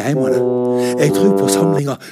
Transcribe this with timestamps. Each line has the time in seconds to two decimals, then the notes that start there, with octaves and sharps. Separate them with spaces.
0.15 C3
0.30 B2
1.08 G2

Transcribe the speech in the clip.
i heimene. Jeg tror på samlinger